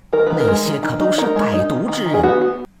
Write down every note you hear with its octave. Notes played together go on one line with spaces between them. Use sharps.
D#3 A#4
D#3 B4
A#4
G#3
D#3
D#3
D#4
D#4 A#4
G#3
D#4
D#3
D#3
D#3
G#4
B3 F#4
B3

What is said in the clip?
那些可都是歹毒之人。”